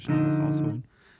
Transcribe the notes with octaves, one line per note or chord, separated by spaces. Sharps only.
D3 F3 D#4